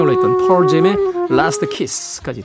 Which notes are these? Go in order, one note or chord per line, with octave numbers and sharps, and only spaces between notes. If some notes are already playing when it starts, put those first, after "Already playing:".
Already playing: F#4
G#4
G4
F#4
F4
E4
G#4